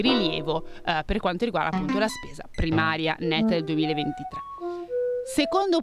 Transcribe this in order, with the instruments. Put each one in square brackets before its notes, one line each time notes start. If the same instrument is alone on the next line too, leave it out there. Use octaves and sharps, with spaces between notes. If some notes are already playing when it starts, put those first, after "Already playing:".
[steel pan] D#4 F4 G4 B4 F#5 E6
[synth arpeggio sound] F#3
C4
B5
B6
A2
[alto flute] A#4
A3
G4
F#5
F#5
C#6
F4
B4
C5
E5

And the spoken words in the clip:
rilievo eh, per quanto riguarda appunto la spesa primaria netta del 2023. Secondo